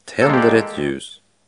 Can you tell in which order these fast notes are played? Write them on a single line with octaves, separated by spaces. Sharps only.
A4 A#3 G#3 G4 D5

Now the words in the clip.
tänder ett ljus